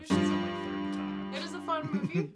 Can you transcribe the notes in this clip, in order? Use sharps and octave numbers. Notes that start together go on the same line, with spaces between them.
G2 F3